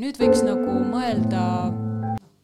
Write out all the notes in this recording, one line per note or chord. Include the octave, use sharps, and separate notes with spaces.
B3 A4 C5
B3
A2
A2
G5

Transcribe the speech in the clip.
nüüd võiks nagu mõelda noh,